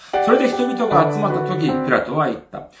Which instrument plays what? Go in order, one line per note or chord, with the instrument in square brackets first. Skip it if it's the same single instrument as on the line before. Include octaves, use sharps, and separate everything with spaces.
[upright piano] G4 [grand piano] D5 F#5
[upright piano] G4
[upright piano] D3 [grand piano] B4 D5
[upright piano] F#4 [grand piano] B4
[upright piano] C4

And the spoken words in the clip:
それで人々が集まった時、ピラトは言った。